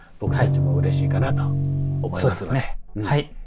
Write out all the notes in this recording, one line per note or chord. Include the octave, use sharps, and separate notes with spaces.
F#2 C#3